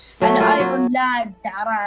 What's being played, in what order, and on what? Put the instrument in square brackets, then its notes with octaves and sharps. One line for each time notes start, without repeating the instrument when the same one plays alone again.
[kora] F#3 [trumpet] A3
[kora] A#3 F4
F#3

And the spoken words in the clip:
على Iron Lad على